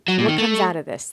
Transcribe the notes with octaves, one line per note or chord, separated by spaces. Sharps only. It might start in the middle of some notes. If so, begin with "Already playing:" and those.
F#3
A#2
D#3
A3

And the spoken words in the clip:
what comes out of this.